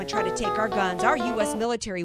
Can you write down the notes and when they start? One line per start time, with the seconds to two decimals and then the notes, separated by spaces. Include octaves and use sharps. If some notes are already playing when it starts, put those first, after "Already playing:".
Already playing: C#3
0.13 G#4
0.17 B2 A4
0.44 B2 G#4
0.72 A3 F#4
0.99 B2 F#4
1.20 F4
1.27 A3
1.40 D4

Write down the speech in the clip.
and try to take our guns. Our U.S. military